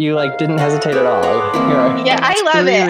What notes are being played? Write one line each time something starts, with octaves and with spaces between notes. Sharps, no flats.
C2 G#2 F5
A2 E4 F#4 A4 D#5 F5 F#5
G#4 A4 B4 D5 E5
C#5 F#5 A5 A#5 C6 D6
E3 A#3 C4 E4 D#5